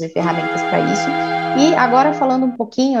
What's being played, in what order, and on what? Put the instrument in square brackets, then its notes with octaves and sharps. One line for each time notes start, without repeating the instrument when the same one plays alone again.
[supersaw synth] E3 G#4 [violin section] F5 G5